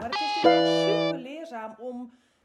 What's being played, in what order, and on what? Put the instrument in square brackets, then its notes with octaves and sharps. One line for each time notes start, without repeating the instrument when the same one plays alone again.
[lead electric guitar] G4 G#5
[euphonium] E3 [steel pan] E4 B4 F5 [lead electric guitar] D5